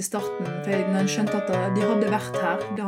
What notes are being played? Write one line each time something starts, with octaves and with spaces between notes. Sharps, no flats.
G#3 B3
D3
G#3 D4
D3
G#3 D4
B2
G#3 C#4
B2
G#3 C#4
A2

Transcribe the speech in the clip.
i starten. for Når en skjønte at de hadde vært her, det